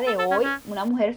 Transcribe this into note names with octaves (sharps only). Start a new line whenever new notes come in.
A4
A4
C#4
C#4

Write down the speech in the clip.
de hoy, una mujer